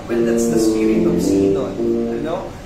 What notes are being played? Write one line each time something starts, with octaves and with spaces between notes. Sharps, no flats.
A#2
A2
F2
G2
A#2